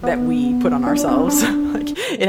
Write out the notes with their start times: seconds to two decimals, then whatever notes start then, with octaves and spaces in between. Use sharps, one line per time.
0.03 B3
0.87 D4
1.08 C4
1.28 D4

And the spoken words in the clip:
that we put on ourselves. like it